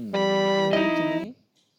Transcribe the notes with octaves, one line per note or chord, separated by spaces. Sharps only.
G3 B5
D#4 E4 D#5